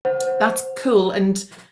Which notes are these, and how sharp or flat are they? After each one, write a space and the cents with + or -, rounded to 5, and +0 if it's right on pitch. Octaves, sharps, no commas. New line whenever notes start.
C5 +5 F#5 +0